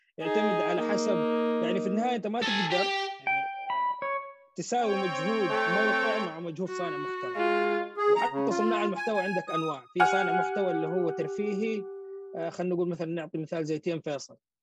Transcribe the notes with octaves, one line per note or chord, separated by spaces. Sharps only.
D#4 G#4
A#3 D#4
A4 G#5
G4
G5
B5
C#5
C4 C#5 G5
A3
F#4
G#3 F4
G#4
A#5
C#3
F4
G#5
G#5
D#6
G4 F#5 G#5 F6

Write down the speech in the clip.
يعتمد على حسب. يعني في النهاية أنت ما تقدر يعني آه، تساوي مجهود موقع مع مجهود صانع محتوى. وحتى صناع المحتوى عندك أنواع. في صانع محتوى اللي هو ترفيهي آه، خلينا نقول مثلا نعطي مثال زي تيم فيصل.